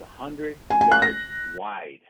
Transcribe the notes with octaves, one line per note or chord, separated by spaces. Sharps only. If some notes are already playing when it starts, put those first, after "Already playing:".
G#5
G#5
F#6
A#6